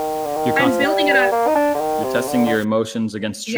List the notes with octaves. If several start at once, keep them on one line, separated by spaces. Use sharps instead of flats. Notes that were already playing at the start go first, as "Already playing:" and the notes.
Already playing: D#3
D3
D#3
F3
G3
A#3
D#4
D4
D3
D#3
C3
D3
D3